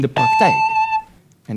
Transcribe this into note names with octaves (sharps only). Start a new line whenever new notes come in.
A5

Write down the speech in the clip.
de praktijk. En